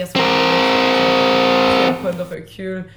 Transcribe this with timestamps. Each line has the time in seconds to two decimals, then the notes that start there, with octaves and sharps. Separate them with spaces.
0.16 C4 A#4